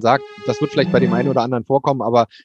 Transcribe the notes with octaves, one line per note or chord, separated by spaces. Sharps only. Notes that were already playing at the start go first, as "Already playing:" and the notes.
G#4
E3 F#3 A5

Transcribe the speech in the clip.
sagt, das wird vielleicht bei dem einen oder anderen vorkommen, aber